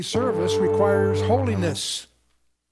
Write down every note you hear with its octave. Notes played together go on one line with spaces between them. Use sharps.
G2 A4